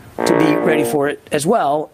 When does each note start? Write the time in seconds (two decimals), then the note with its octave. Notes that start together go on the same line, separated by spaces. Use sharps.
0.18 A#1
0.62 A#2